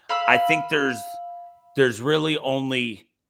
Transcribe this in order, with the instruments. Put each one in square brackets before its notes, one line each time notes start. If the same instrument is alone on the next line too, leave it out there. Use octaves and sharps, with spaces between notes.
[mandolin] F5 B5 E6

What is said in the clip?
I think there's there's really only